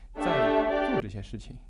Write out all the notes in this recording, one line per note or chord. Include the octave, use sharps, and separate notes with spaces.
A3 D4 G4 E5
D4 G4 D5